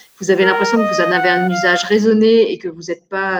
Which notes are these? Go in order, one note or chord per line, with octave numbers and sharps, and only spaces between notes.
A#4
D#5
F#5
F5